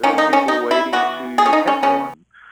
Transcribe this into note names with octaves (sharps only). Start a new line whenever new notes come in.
D#3 A#3 C#4
D#4
C#4
D#4
E4
E3 B3 F#4
G#4
C#4
D#4
C#4
C#3 E3 B3 C#4